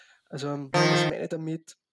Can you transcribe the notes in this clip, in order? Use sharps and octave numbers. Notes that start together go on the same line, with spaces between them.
D#3 F3